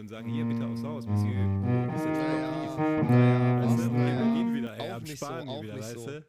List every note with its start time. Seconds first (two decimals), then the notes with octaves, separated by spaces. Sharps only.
0.21 A#2
1.07 G#2
1.35 G2
1.64 B2
1.92 D#3
2.78 D#3
3.06 B2
3.64 A#2
3.92 B2
4.21 A#3